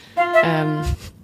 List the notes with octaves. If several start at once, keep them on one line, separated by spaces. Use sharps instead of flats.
F4 F5
E5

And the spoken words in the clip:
Ähm,